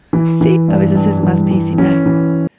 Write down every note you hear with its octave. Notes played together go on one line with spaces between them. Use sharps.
E3
E3
G2
G2
E3
E3
E3 C#4
E3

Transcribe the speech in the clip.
Sí, a veces es más medicinal.